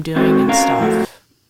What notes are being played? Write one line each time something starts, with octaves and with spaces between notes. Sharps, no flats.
G#3 C4 F#4 A4 C5 D#5
C#4 F4 A#4 F5 A#5
F2 A2 F3 A3 F#4